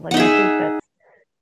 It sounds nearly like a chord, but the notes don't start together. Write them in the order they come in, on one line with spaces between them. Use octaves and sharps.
F#5 D#4 E5 G#4